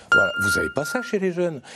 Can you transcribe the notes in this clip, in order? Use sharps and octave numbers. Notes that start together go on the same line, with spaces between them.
F6